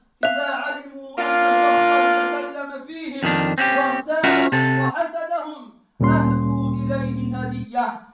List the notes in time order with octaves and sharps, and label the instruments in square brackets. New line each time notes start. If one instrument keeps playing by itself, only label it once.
[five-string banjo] E5 F5 [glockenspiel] F#6 F7
[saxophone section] A#3 D4 F4
[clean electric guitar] F2 D#3 D4
C4 C#4 F#4 G4
C#4 F4 F#4 A#4 E5 F#5
C3 A4
[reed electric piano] D2 A#2 G3 A#3 C#4 C6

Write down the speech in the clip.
إذا علموا أن شخصا تكلم فيهم واغتابهم وحسدهم أهدوا إليه هدية